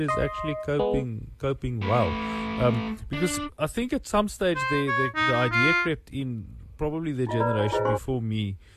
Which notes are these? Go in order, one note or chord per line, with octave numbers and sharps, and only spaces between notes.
D#5 C6
G#3 B3
A3 B4
D4
C5
C#5
D#4
D#4
F4
D#4 F4 D#5
A#4 B4 D5 A#5 B5
F4 C#5 G#5
E4 F4 G#4 B4 C5 D#5
D4 F#4 C5 G#5 C6 C#6